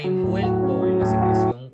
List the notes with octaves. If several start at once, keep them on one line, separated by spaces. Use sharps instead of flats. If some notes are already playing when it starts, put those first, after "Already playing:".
F#3
A2
F#4
C#4
F#3
A2
F#4